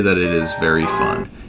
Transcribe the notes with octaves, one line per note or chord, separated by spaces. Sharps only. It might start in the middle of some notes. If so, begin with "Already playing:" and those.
D#4 G#4 D5
G5 A5 A#5 G6
A#1 F#3 G4 B4 G#5 C6 D#6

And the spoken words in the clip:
that it is very fun.